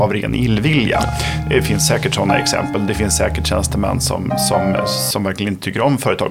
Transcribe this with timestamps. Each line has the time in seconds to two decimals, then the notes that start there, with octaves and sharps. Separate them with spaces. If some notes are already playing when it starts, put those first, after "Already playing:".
Already playing: A#3
0.27 A#1
0.61 A#2
0.94 D2 F5 G#5
1.27 D#3
1.61 D#3
1.95 C3
2.29 D4 F5 G#5
2.62 D4
2.96 D#2
3.29 D#2
3.63 C3
3.97 C3
4.30 G3 D#5 G5
4.53 D5 F5
4.64 C3
4.76 C5 D#5